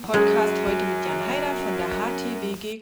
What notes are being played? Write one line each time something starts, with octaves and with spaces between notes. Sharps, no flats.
F#2 G#3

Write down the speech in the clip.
Podcast heute mit Jan Haider von der HTWG